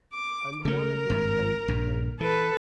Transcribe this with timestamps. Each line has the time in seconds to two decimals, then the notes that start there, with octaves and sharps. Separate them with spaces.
0.13 D6
0.65 C#3 A3 A#4
1.10 G#1 G2
1.68 A#1 G2
2.21 E3 A4 B4